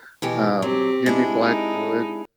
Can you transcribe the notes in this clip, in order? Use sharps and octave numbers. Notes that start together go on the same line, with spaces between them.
B2 E3 G4
F#3 C4 G4
G#3 D4 E4
D#4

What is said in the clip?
um, Jimmy Blackwood,